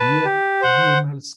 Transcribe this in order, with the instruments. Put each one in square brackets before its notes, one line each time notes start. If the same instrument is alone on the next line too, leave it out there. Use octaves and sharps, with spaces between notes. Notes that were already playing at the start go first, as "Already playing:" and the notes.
Already playing: [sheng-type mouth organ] B4 A5
G4
C5 F#5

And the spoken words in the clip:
wir jemals